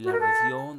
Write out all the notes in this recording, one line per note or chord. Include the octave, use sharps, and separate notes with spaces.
F#4
A#4
A4